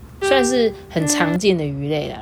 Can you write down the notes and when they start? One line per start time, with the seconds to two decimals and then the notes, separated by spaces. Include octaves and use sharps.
0.22 G4
0.98 D4